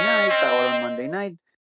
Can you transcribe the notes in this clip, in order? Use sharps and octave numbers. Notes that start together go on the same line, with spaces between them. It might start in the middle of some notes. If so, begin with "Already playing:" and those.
Already playing: C#4 D#5
C4